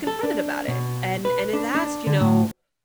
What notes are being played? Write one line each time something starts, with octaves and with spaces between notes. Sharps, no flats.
A4
D4
B2
B4
D4
D4
D3
A2